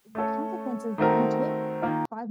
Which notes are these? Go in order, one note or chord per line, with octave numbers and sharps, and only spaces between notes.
A3 C#4 A4 C#5
D#3 A3 C4 F#4 A#4
D#3 A#3 F4